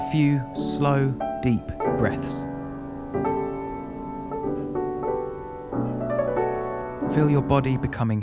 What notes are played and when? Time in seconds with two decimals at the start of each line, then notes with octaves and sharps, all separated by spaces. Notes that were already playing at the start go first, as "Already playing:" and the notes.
Already playing: F#1 C#3 E5 F#5 A5
0.56 D2 D3 F#3 A3 C#4
1.20 E5 G5
1.80 A4
1.84 F#1 E2 C#3 G4 B4
3.14 G1 F#2 C#3 G4
3.25 A4
3.36 G4
4.31 A4
4.43 F#1 E2 D3 F#3 B3 G4
4.75 F#4 A4
5.03 A4
5.07 G4 B4
5.72 B1 B2 F#3 A3 D4
6.01 E5
6.10 D5
6.18 C#5
6.27 B4
6.36 F#4 A4
7.01 C#2 C#3 F#3 B3 D4